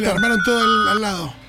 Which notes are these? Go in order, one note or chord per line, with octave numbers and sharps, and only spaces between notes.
F#6
F6
D#6
D#6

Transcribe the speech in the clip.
le armaron todo al, al lado.